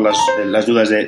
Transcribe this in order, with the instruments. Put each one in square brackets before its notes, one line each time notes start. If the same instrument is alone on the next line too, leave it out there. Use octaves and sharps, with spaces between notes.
[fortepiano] A5
A#5
C5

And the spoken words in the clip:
las, las dudas de,